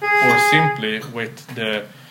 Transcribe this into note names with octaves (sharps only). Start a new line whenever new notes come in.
G#4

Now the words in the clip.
or simply with the